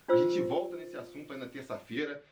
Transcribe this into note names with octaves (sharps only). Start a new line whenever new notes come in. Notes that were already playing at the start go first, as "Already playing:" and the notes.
D4 F4 C5 E6